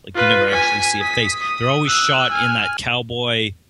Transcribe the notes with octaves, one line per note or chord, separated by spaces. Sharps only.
F4 B4
G#5 B6
D#6 B6
D#6
E6 F#6
G#5 F6